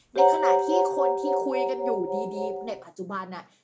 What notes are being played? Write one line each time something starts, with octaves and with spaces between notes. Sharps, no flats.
G4 C5 C#5 F#5 A#5